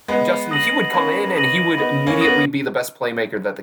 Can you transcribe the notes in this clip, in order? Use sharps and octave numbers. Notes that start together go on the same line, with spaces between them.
G#3 B3 B5
D#6 A#6 D#7 F#7
A#3 C#4 B5
D#6 A#6 D#7 F#7
B3 D#4 B5
A#3 C#4
B3 D#6 A#6 D#7 F#7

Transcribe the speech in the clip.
Justin, he would come in and he would immediately be the best playmaker that the